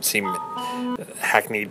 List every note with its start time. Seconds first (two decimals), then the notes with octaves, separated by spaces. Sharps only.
0.23 A5 A#5 D#6
0.56 B3 B5 F#7